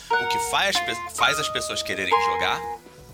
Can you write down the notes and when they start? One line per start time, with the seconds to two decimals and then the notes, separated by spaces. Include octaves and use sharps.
0.10 A#4 F#5
0.75 F4
1.18 D#5 C#6 F6
2.11 A#4 G#5 C6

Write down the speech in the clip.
o que faz, faz as pessoas quererem jogar,